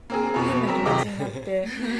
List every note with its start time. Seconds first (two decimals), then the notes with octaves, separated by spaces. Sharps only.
0.10 A#3 C4 G#4
0.34 F2 B2 B3
0.67 F#3 C4 A#4 A#5 B6
0.86 D#2 C3 G4 D#5 D6